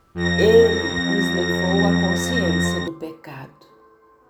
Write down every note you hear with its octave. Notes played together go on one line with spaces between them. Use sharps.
F2 A#6